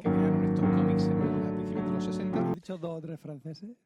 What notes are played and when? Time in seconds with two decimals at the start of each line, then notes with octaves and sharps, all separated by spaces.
0.05 G#1 F#2 D#3 F#3 A#3
0.61 G#1 F#2 D#3 F#3 A#3
1.19 D3 F#3 A3
1.75 D3 F#3 A3
2.33 C3 F3 A3